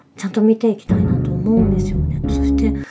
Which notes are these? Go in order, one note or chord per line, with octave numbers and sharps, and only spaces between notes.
F#2 A2 F#3 G#3
D2 B2
G1 G2 F#3
D#1 D2
C#2 C#3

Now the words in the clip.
ちゃんと見ていきたいなと思うんですよね。そして、